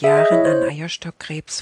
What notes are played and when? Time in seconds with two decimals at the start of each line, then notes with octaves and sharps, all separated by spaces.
0.04 G#4 E5
0.18 D#5
0.32 E4 C#5
0.46 C5